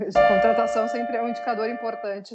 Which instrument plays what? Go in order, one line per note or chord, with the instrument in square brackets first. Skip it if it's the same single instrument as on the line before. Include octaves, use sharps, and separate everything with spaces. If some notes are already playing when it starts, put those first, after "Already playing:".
[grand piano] D5 F5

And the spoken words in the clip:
Contratação sempre é um indicador importante,